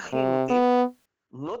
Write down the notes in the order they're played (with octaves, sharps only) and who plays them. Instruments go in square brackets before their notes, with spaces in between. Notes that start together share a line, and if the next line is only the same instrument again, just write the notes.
[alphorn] C3
B3